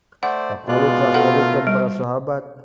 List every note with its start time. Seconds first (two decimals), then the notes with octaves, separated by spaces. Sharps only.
0.23 A3 C5 D5 F#5
0.69 B2 G#3 F4 D5 F#6
1.14 A3 A4 A#4 F#5
1.67 G3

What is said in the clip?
Faqalu telah nyorirkeun para sahabat,